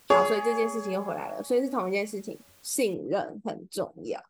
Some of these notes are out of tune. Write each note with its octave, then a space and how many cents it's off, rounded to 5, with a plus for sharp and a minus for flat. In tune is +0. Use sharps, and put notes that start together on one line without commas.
G#4 +0 C#5 +30 C#6 +0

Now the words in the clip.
好，所以这件事情又回来了，所以是同一件事情，信任很重要。